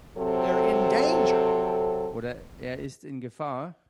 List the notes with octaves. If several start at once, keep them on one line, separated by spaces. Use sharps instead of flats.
C3 F#3 C4 A4